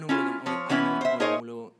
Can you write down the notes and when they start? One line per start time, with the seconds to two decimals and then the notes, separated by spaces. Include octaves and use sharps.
0.09 C#4 E4 F4
0.46 F3 C4 C#5
0.69 E3 B3 C#4 E4
1.01 C5 E5
1.20 D#4 G#4 A#4 C5 C#5 D#5